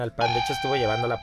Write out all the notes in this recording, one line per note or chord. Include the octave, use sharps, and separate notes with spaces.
G5 G#5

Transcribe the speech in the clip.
al pan. De hecho, estuvo llevando la